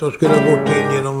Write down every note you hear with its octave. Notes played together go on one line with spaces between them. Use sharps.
A1 C#3 F3 G3 G4 E5
G#2 D4 G4 A#4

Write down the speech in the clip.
jag skulle ha gått in genom